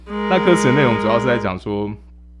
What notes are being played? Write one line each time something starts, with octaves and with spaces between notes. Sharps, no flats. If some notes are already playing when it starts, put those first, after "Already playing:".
G#3 A#4